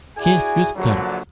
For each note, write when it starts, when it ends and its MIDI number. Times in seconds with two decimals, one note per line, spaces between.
0.17 0.69 64
0.17 0.69 66
0.17 0.69 68
0.17 0.69 74
0.17 0.69 80
0.76 1.20 34
0.76 1.20 50
0.76 1.20 54